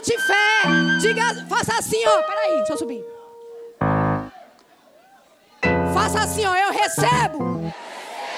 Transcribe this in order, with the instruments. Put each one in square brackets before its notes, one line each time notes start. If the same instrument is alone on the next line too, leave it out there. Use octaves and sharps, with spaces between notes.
[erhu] G6
[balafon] F3 B3 E4
[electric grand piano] D#5
A#4
G#1
[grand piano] F2 C#3 F3 B4 B6 E7
[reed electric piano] E5 G6 G#6
D3 A#4 G5 G#5 D6 G6
D2 D#3 G#3 G#6
D#5
A2 F3 B3 C6
E2 E3 G#3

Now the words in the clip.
de fé. Diga, faça assim, ó. Peraí, deixa eu subir. Faça assim, ó. Eu recebo.